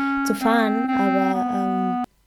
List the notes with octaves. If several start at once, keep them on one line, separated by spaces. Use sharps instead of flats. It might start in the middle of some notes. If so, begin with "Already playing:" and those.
Already playing: C#4
C4
C4
B3